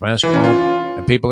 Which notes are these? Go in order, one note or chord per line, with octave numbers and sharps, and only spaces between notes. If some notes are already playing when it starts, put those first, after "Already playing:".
E3
C#4
F4